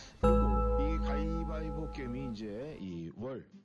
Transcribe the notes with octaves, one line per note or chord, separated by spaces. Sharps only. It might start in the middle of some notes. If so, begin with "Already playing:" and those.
A1 G#3 B4 G#5 E6